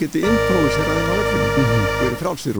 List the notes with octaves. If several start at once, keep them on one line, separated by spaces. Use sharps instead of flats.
G#1 A#4 D5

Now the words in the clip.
geti improviserað inn á vellinum Mhm. og verið frálsir